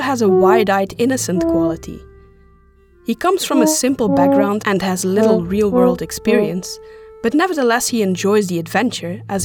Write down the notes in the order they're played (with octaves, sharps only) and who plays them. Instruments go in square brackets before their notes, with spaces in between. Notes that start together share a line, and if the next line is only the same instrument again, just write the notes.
[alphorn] F#4
E4
D#4
C#4
A3
B3
G#3